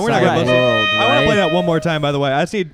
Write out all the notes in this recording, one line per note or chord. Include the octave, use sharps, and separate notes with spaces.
D#5